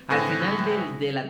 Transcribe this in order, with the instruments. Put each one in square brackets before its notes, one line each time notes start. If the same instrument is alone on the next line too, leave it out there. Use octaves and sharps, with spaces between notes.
[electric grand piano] A2 D3 C4 B4 G#5 A#6